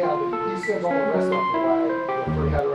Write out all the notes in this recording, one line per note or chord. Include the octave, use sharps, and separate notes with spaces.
F4
A4
B6
C#4
F#3
C6
E4
C5
G4
D#2